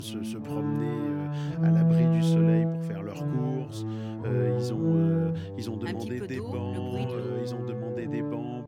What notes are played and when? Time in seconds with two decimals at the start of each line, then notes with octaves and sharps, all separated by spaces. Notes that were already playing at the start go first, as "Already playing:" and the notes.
Already playing: A2
0.43 D3
1.51 E3
3.14 D3
3.68 A2
4.22 B2
4.76 E3
5.30 G2
6.39 G2
6.93 B2
8.01 D3